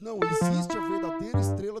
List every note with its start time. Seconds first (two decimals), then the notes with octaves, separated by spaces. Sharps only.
0.22 A4
0.41 F3
0.70 E4
1.34 G2